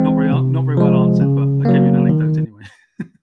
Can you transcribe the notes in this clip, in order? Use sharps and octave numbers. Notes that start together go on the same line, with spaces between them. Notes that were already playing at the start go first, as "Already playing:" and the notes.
Already playing: E3 G#3 C4
C3
F3 G#3
C#3
F#3 A#3
D#3